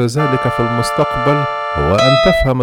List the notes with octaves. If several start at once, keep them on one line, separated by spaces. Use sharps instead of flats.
A4 D5 F5
E5 D#6 E6